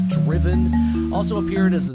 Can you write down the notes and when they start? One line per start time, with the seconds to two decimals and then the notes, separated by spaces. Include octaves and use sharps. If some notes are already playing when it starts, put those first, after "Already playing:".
Already playing: F#3
0.12 D#3
0.32 D#2
0.53 A#3
0.73 A#3
0.95 E4
1.15 F3
1.35 E4
1.56 F#3